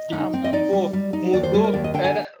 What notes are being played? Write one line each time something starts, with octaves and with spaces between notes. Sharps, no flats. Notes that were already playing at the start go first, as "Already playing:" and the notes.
Already playing: D#5
D#4
C4
D#5
D#4 D5
G3
G3
D#4
D#2 D5
C5
G3 G#4
A#4
D#2 D5
D#5
D3 G5
G#5